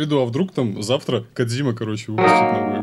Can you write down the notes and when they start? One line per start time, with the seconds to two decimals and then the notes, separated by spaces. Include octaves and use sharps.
2.18 F#3
2.21 A#4
2.24 D#4
2.27 A#3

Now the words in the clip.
виду, а вдруг там завтра Кадзима, короче, выпустит новую